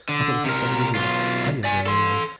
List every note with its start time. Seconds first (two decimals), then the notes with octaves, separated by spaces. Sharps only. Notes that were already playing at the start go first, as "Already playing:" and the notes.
0.09 D3
0.44 C3 A#4
0.95 B1 F4
1.64 D5 G#5
1.86 A4 C6